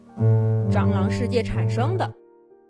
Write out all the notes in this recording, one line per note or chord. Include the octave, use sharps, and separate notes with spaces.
A2
G2
A2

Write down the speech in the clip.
蟑螂世界产生的。